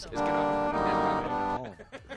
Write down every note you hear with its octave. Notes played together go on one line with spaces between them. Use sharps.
D3 G3 A#3 D4
F#2 D3 G3 A#3 D#4
G3 B3 D4